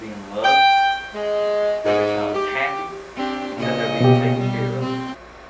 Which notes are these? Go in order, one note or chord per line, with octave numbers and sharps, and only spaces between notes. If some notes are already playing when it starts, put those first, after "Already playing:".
G5
G#3
G#2
G4
C4 D4 G4
A#2 C#3 D#5
B2 G4
G3
C4